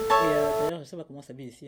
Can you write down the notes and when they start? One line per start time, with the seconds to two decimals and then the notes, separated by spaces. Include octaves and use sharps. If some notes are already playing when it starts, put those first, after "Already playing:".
Already playing: A4
0.10 C#5 E5 A5